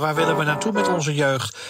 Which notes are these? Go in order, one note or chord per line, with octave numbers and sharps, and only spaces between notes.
E2 C#3 G3 A4
E2 C#3 G3
G2 F#3 B4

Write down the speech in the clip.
Waar willen we naartoe met onze jeugd?